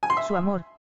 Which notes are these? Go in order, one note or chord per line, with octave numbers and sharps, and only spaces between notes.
G#5
C6
E5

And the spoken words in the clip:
su amor,